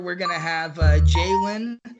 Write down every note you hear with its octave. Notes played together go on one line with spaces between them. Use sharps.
D6
D#2
A#5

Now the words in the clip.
We're gonna have uh, Jalen